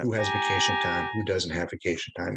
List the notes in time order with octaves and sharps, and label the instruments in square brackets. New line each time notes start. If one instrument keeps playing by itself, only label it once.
[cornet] G4 [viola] G#5 A#5 [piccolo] A#6